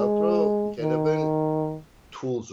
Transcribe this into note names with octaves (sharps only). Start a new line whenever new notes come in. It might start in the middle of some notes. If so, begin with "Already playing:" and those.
Already playing: G#3
D#3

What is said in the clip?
აქვს, რომ იყენებენ tools